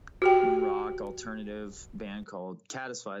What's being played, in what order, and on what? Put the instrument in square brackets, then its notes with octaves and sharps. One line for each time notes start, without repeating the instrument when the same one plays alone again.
[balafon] F#4 G4 G5